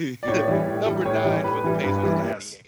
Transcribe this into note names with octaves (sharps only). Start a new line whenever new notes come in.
D5
A2 C#5
E3 G3
A2
E3 G3
A2 C#5
E3 G3
A2 B4
E3 G3
G2 B4
E3 G3